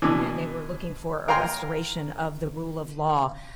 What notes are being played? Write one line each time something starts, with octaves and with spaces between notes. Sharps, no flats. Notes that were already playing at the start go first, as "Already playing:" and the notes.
B2 D3 E3
A#4 F5 G5 G#5 A#5 C6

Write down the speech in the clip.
and they were looking for a restoration of the rule of law.